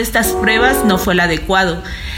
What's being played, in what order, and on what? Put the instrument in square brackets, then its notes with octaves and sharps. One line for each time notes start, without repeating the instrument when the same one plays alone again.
[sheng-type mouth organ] A#3 [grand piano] F#4
[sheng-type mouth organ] C#4 F#4 B4 F#5 [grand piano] G#4
[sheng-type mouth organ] A#3